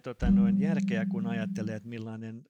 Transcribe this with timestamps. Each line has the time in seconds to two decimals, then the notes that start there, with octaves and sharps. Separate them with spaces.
0.22 F3 G3